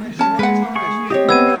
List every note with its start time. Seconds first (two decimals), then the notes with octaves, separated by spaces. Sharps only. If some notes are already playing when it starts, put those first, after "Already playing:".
0.19 C#4 A5
0.39 G#3 B4 F#5
0.76 G#4 C#6
1.10 C4 G4 C#5 D#5 D#6
1.29 B3 E6 G#6 D#7